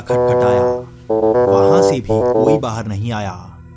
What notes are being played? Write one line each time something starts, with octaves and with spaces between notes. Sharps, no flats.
B2
A2
A2
B2
G2
A2
B2
A2
A2